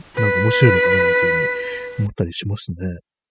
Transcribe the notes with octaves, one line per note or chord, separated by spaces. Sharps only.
B4 B6